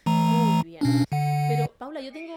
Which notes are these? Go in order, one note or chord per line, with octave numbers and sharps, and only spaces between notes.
E3 A3 A#5
B2 C#4 D4
D3 F#5